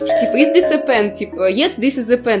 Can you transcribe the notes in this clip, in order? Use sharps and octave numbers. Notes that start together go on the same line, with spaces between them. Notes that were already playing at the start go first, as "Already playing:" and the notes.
Already playing: D#4 G#4 C#5
E5
D#5
C#5
C#4 F#4 C#5 D#5
E4 B4